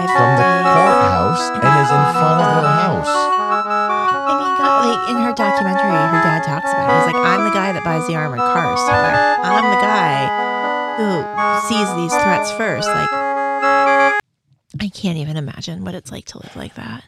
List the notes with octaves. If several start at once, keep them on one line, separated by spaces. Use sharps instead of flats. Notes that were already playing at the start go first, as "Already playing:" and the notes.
Already playing: F#4
B5
C#4 A5
F#4 G#5
C#4 E6
D6
B3 E6
B3
E4
G#4 E6
F#6
B3 E6
B3 E6
G#3 F#6
G#3 E6
D4
E6
F#4 F#6
F#6
G#3
E6
G#3
E6
F#4 D6
F#6
C#4
E6
F#4
F#6
C#4 E6
F#4
C#4
C#4 B5
A5
C#4
A5
E4
A5
G#4 A5
C#4
C#4
B3 B5
B3 C#6
E6
E4 D6
G#4
B3
B3
B3 E6
D6
B3
C#6
D4 G#5
A5
G#5
G#4 A5
B3
C#6
B3 B5
G#4
G#3
B3
D4
G#4
G#3
G#3 C#6
G#3
D6
B3
D4 D6
G#3
G#3
F#6
G#4 E6
C#4
G#4
C#4 E6
G#4 D6
D6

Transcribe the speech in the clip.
Five from the courthouse and is in front of her house. I mean, God, like in her documentary, her dad talks about it. He's like, I'm the guy that buys the armored cars, Taylor. I'm the guy who sees these threats first. Like, I can't even imagine what it's like to live like that.